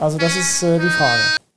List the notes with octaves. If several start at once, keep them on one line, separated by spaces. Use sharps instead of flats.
C#4
D#4